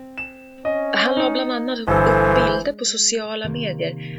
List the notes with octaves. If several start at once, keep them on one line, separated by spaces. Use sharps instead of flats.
E7
C#4 D#5
D#4
G1 E3 A4 C5